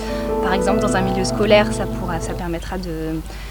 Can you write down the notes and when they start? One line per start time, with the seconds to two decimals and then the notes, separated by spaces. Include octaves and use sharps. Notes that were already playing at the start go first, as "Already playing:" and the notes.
Already playing: A3
0.08 E2 D5
0.28 E2 A4
0.48 B3 B4
0.68 B2 E5
0.89 B2
0.98 G5
1.09 B2
1.28 A2 E5
1.50 A3
1.70 A3
1.90 A3
2.10 A3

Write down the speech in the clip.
par exemple, dans un milieu scolaire, ça, pourra, ça permettra de,